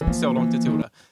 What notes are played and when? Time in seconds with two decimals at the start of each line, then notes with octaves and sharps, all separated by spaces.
0.01 E3
0.07 F3 A#3
0.37 E3
0.66 D#3